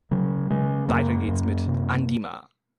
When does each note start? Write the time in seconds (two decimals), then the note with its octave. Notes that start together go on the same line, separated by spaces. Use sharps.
0.11 C#3 F#3
0.50 C#3 G#3
0.89 F#2 A#3
1.28 F#2
1.67 C3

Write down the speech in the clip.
Weiter geht's mit Andima.